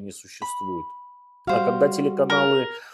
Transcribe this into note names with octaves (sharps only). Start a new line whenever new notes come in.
B5
G3 F#4 C5 F5
A#4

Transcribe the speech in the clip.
не существует. А когда телеканалы